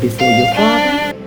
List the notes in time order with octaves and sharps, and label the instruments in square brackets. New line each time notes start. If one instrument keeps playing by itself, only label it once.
[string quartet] F5
D4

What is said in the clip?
before your father